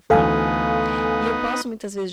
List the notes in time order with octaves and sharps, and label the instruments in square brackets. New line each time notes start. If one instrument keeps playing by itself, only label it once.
[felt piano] D2 E3 [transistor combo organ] B3 D#4 [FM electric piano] A4 F5 G#5